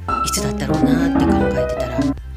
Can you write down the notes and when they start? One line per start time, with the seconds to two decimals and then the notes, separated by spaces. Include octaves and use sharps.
0.09 E6
0.37 G#3
0.69 D#3
0.82 B3
0.99 C#4
1.15 E2
1.27 G3
1.41 B4
1.57 D#5
1.77 E5
1.98 D3